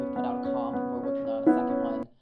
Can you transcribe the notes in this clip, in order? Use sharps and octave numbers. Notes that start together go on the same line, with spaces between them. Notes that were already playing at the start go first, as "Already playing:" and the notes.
Already playing: B3 C#4
B3
C#4
B3
C#4
C#4
B3 E4
C#4